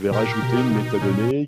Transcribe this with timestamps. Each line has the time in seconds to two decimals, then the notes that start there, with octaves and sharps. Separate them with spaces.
0.11 A#2 G4 A#4
0.42 B2
0.56 D#4
0.71 B2
1.01 A#2 C#4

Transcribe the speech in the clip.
vais rajouter une métadonnée